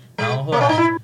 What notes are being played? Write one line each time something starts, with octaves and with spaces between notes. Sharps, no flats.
G#3
A#3
C#4
D#4
E4